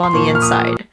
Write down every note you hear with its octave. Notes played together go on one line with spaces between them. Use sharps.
C6
A#2 F3 A#3 C#6
F6
D#6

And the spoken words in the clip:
on the inside.